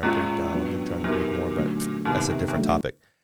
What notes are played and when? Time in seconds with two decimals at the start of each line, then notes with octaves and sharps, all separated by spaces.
0.03 A2 G#3 C#4 F4
0.53 F#3 B3 D4
1.04 A#2 F#3 B3 D#4 G4 A#4
1.55 D3 F#3 A3
2.05 G#2 C3 D#3 G3 B3
2.30 G2
2.48 G2
2.56 F#3 A3 D4